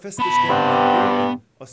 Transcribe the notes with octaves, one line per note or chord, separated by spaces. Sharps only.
B3 A5 B5
G2 C4 G4 F#5